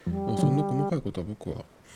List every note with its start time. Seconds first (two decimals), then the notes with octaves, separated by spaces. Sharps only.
0.06 F2 G3
0.39 D3 F#3